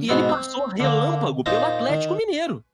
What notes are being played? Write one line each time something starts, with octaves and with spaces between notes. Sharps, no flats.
G#2 B2 B3 C4
C4
D3 A#3
A#2 D#4 C5 F5 A#5
D#3